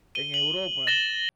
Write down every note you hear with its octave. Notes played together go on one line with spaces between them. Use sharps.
D#7 G7
F#7
A6 A#6 E7 F#7 G7